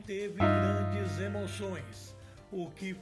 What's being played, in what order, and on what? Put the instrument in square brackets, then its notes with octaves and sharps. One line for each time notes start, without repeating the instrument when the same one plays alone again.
[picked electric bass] G2 [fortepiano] D#4 F4 E5